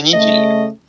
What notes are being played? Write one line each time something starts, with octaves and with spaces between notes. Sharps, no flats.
C#3 A3 D#5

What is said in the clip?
неделю.